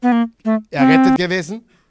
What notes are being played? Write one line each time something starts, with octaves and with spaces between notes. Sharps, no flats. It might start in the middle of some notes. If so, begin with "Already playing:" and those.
B3
A#3
A3
C4